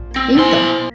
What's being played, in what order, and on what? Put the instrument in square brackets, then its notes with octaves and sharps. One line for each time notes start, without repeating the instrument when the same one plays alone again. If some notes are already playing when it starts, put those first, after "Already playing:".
[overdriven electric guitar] C4
[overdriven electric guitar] B2 C6 [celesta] E4 C5 G#5